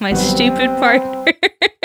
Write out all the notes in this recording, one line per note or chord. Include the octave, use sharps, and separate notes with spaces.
A1 D#3 F#3 G3 B3 C4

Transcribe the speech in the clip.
my stupid partner.